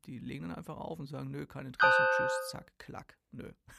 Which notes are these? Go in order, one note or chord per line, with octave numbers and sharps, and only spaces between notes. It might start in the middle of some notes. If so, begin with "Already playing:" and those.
C5 A5 D#6 F#6 G6